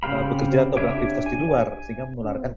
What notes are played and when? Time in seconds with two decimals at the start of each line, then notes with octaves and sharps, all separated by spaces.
0.03 C#3 C4 G4 F5 B5
0.77 D4 G4 C#5 E5 D6
1.26 G#5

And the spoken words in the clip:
uh, bekerja atau beraktivitas di luar sehingga menularkan